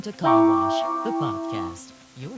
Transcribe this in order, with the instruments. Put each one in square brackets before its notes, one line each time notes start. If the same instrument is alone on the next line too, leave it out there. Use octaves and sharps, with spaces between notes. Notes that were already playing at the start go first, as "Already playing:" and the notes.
[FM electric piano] E4 E5 G5 A#5 C#6 D6